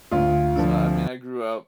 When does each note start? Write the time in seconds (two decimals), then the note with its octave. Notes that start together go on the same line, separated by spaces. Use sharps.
0.11 D2 F4
0.56 D3 F3